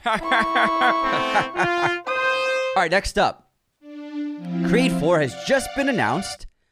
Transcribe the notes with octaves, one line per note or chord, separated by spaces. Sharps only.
E4 C#6
A3 B3 C4
F4
C5 D#6
D4
F3 C4 E4 F4
D5 F5 F#5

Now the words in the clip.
All right, next up. Creed 4 has just been announced,